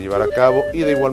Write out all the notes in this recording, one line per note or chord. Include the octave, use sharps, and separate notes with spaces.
G4
G#4
D5
D#5
D5
C#5